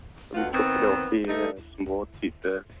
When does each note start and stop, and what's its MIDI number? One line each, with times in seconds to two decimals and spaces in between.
0.34 0.47 38
0.34 0.47 47
0.34 0.47 65
0.34 0.47 78
0.52 1.11 51
0.52 1.11 59
0.52 1.11 60
1.26 1.50 57
1.26 1.50 63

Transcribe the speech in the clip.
Så vi chopper det opp i uh, små typer